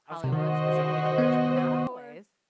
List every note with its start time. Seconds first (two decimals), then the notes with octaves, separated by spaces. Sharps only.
0.24 C3
0.32 D#3 F#4 C5 D#5
1.18 B3